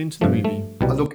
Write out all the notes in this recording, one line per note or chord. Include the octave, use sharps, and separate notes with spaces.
G2 F3 A3
A3
C2 B2 G3